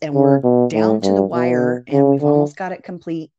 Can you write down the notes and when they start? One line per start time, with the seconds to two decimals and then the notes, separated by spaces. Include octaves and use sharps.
0.14 C#3
0.44 B2
0.74 A2
1.03 G2
1.33 B2
1.92 C#3
2.22 D3